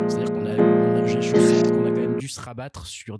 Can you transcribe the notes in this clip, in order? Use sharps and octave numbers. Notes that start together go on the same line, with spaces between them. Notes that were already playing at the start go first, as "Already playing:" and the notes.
Already playing: A#2 F3 G#3
A#2 F3 G#3
A#2 F3 G#3